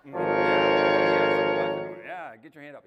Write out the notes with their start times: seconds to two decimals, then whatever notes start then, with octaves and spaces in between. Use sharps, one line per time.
0.15 G#1 D#3 F3 A4 A#4 C#5